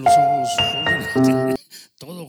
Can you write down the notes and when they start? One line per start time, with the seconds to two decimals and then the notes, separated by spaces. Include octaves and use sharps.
0.06 F5
0.58 F7
0.87 A#6
1.15 C3